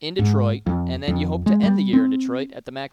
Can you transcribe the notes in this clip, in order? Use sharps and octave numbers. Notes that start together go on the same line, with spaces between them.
G#2
F2
F2
G#3
G3
C4